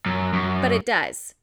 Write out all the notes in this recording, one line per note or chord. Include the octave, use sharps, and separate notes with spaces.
F#2
F#2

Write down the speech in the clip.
but it does.